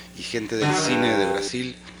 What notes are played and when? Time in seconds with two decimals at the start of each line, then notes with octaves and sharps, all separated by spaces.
0.62 D3
0.70 F#3
0.77 D#3
0.85 G2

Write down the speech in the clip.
gente del cine de Brasil